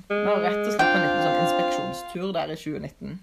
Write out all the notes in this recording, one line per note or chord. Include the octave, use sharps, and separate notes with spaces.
G#3
C4 D4 F4 F5 G5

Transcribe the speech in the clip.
Vi var rett og slett på en liten sånn inspeksjonstur der i 2019.